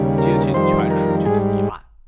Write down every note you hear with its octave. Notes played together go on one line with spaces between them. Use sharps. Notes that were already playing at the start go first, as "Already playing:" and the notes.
Already playing: D#2 C#3 G3
A#4
F2 D#3 G3 C5
A#4
G#2 G3 G#4